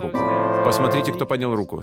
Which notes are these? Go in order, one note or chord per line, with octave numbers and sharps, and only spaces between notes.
A2 F3 C4 C5 D5 B5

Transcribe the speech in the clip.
руку. Посмотрите, кто поднял руку.